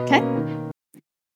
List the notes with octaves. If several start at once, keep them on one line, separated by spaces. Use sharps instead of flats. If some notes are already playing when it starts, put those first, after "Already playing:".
Already playing: B2 B4 D#5
A#3 C#4
D#3